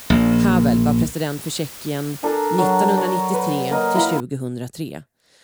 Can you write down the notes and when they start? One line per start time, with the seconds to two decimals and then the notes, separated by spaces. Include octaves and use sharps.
0.10 A#1
2.23 D4 A4 A#4 G#5
2.58 F#3 D4
2.97 C#5 D5 A#5
3.33 B4 C5
3.70 A#3 A#4 D#5
3.95 E4 F#4 A#4 F5